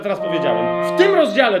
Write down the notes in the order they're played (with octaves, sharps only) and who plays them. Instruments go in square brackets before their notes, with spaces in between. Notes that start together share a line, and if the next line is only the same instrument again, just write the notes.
[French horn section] F3 [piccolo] D#5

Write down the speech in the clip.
teraz powiedziałem? W tym rozdziale